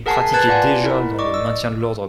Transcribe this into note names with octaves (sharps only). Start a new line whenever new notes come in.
G#4 A#4 F#5 G#5 A5 C7
B4 A5 F#6 G#6 A6
F4 D5 F#5 G#5
E4 A#4
D5 D#5 C#6 D6
E6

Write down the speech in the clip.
pratiqué déjà dans le maintien de l'ordre